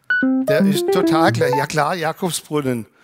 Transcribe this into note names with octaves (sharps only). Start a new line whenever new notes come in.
F#6
C4
D#5
G3
F4
G4
E4
A#2
B4
A5